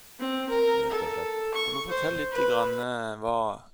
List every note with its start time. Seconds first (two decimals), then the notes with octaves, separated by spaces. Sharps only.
0.20 C4
0.49 A#4
0.91 A4
1.54 C#6
1.89 C5
2.32 B4